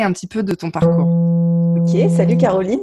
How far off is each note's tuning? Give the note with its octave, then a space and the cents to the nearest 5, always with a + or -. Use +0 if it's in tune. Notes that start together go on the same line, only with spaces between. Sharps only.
E3 +45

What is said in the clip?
un petit peu de ton parcours. Ok, salut Caroline,